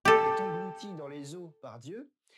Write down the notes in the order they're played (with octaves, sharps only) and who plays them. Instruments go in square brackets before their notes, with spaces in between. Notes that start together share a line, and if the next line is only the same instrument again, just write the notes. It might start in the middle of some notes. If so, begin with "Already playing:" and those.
[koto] G4 A4